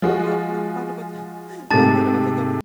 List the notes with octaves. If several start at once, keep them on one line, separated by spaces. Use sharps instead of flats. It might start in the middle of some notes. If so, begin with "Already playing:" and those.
F3 G#3 F#4
G#2 C3 A3 A5 A6